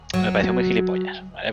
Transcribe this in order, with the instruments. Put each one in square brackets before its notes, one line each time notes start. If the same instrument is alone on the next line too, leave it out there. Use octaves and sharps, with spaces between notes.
[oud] F#3